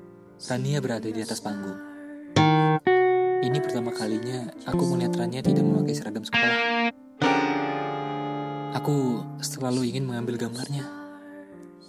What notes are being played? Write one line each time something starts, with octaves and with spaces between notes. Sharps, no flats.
D#3
F#4
F3
D3 F3 G3
A#3
D3 F3 C#4 D4 G4 G#4 A#4 F#5